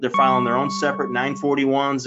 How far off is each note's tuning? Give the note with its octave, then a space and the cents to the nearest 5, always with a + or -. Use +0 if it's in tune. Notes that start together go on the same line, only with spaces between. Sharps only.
G3 +0 C#6 +0